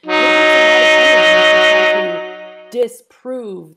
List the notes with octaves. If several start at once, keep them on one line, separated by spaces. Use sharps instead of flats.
F#3 D#4